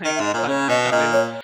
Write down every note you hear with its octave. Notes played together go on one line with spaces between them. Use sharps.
D#3 D#5
E5
G#2
D#5
A#2 C#5
C#3 C#5
B2 D#5
A#2 D#5
C#5